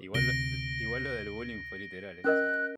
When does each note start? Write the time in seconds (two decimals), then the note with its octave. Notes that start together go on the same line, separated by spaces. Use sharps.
0.14 D2 C3 A#6 D7 G7
2.24 C#4 A#4 D#5 F#6